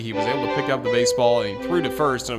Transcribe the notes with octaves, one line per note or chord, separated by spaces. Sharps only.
D4 G4 B4
C5
B4
B4
C4 G4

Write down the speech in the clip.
He was able to pick up the baseball and he threw to first, and it